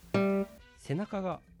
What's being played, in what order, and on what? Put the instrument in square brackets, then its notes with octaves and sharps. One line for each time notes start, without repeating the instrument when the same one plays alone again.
[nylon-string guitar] G3